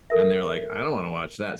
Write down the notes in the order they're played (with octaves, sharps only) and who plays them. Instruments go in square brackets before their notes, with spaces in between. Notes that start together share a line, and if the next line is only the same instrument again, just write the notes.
[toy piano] A4 A#4 E5